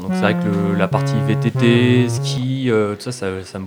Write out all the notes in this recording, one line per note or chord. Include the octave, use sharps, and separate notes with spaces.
F#3
F3
C#3
C3
A2
A#2
C#3